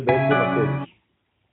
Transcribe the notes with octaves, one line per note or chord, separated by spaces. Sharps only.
C#3 E5 G#5
F#3 C#4 D5 F#5
C#3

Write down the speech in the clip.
בעצם הקודש.